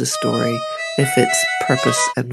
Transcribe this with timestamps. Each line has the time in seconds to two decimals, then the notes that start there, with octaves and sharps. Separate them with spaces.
0.13 D#5
0.32 D#5
0.51 D#5
0.77 E5
1.02 F#5
1.28 E5
1.47 F#5
1.66 E5
1.77 C#5
1.86 D#5
1.96 B4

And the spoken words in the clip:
a story, if it's purpose and